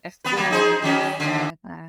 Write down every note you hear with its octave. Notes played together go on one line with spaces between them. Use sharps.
B3 B4
F#3 A#3
D#4 G#4 C5
D#3 F#3 C#4
D#2 D3